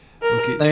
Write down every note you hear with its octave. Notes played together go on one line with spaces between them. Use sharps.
A#4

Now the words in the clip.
Ok.